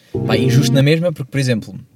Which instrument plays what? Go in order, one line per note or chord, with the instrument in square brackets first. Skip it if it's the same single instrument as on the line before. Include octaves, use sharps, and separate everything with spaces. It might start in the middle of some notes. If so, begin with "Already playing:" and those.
[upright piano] C2 [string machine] A#3
[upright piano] C2
C3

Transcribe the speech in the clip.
Pá, injusto na mesma, porque, por exemplo,